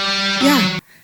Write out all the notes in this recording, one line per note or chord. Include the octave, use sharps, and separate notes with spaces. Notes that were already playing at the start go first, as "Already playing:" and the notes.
Already playing: G3
F#3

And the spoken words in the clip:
Ja,